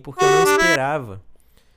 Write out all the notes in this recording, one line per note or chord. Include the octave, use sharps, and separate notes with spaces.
F#4 G4
D4
E4